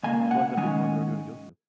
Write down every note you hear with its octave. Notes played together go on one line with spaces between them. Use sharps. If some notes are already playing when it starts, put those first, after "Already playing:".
C#2 C#3 A#3 G#5
F#5
G#2 D#3 G#3 C#4 G#5